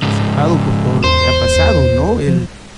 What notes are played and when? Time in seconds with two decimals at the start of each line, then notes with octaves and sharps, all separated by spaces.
0.02 C#2 G#2
1.04 E2 C5
1.56 E2
2.27 F3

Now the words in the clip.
reservado por todo lo que ha pasado, ¿no? El,